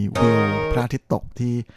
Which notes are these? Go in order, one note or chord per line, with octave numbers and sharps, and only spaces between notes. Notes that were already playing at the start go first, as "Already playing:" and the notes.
D#3 G#3 C#4 A#4 D#5